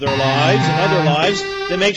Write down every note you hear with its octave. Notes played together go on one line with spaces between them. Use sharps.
C3 A#5
D#3
G4